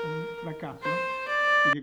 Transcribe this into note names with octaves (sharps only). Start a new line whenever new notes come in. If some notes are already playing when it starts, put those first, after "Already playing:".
Already playing: A#4
C5
D5